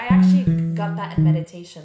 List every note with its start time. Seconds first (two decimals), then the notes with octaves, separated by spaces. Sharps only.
0.10 F#3
0.47 E3
1.18 D#3